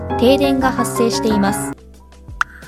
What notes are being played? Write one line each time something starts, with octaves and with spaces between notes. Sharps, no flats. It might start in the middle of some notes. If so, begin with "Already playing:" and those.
Already playing: F1
C3 G#5
G3 G5
C#4 F5
C2 A#5
C3 C#6
G3 C6
C#4 A#5
C2 A#5
C#3 G#5